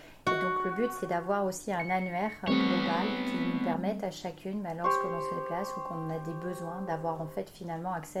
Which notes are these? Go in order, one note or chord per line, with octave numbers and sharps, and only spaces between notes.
F#4
C#7
G3 A3 B3 C4 C#5
G4 C5 C#6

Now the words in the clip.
Et donc le but, c'est d'avoir aussi un annuaire global qui nous permette à chacune, bah, lorsque l'on se déplace ou qu'on a des besoins, d'avoir en fait finalement accès